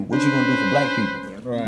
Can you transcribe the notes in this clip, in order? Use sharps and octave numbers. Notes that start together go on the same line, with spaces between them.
C#4 D4 B4 C5